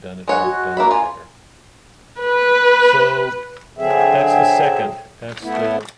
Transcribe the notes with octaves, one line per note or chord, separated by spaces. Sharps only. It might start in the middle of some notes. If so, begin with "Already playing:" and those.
G#3 C#5 F#5
F#4
A#3 E5 B5
F4 G#5
B4
D3 F#3 C4 G#4 E5
A3 B3 E4